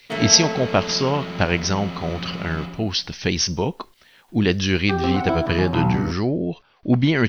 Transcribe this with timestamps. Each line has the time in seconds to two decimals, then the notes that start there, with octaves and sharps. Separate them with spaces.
0.10 F2 A3 A#3 C#4
4.89 G4
5.04 C4
5.16 F#5
5.29 E4
5.47 E2
5.58 C#4
5.73 B1
5.94 G2